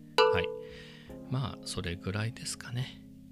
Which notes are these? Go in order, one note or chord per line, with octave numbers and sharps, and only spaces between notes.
A4 B4 A5 B5 D6 F#6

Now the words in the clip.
はい。まあそれぐらいですかね。